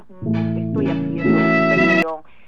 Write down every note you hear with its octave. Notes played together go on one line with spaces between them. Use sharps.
A2 E3 A3
C#3 E3 G3 A#3 C#4
E3 A3 C#4 F#4 A4 E5
F#3 B3 E4